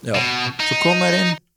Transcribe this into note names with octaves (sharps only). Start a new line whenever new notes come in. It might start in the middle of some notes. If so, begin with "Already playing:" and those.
B2
D#4